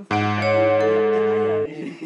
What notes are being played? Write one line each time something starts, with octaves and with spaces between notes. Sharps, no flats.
G#2 F#5 D7
C#5
A4